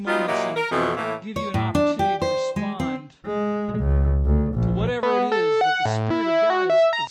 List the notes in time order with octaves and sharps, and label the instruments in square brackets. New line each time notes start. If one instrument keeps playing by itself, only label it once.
[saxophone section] F#3 G3 B3 D#4 F4
A#2 F#3 A#3 E4 G4 D#5
A#4
F2 B2 E3
A2 E3 A#3
[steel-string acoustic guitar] C#5
A2
D4
G4
C5
G#3
C4
[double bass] G#3
C#2
D2
A#1
[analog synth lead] B3
A4
F#5
A2
E4
F#4
E5
A#5